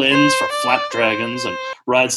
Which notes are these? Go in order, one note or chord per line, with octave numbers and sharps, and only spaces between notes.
C5
D5
C5
C5